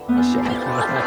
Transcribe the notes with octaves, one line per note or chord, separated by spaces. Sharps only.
B3